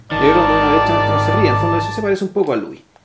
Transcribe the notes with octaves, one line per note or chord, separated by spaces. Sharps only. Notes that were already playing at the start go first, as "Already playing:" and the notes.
G#1 D#3 D5 A5